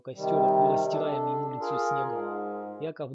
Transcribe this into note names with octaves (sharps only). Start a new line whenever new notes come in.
C3 D#3 G3
D4 A4
F4 G#4 A#4
G#2